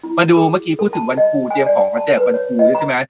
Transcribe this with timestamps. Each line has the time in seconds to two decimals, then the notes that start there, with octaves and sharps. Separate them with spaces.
0.03 E4
0.37 G#4
0.79 A4
0.93 A5
1.17 D#5
1.50 G#5
1.66 D5
1.98 A5
2.17 B4
2.34 C#5
2.59 D#5
2.75 A#5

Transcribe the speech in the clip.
มาดูเมื่อกี้พูดถึงวันครูเตรียมของมาแจกวันครูด้วยใช่ไหม